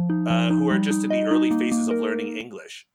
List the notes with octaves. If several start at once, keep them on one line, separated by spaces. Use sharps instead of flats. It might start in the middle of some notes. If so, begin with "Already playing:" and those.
Already playing: F3
D#4
F3
D#4
G3
D#4
D#5
D#4
A#3
A#3
A#4